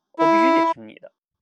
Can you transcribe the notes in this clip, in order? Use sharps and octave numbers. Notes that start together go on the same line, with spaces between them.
E4